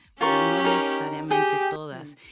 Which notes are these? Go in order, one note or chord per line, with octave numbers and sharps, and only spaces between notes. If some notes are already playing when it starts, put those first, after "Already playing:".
C#4 F4 G4 A#4 C#6
D#4 A#4
G4 G#4 G5